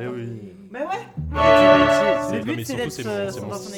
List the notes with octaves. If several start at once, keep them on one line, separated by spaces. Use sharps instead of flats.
D4 C#5 E5